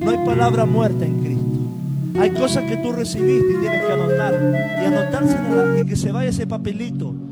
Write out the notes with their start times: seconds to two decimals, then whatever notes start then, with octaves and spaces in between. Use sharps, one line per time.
0.01 F4
0.30 B2
2.15 F#4
2.35 E4
3.17 F#4
3.53 F4
3.65 E5
3.81 G#4
4.07 C5
4.32 D4
4.52 E5
4.76 D4
4.90 C#5
5.11 D4
5.25 C#4
5.50 A#4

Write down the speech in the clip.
No hay palabra muerta en Cristo. Hay cosas que tú recibiste y tienes que anotar y anotársela y que se vaya ese papelito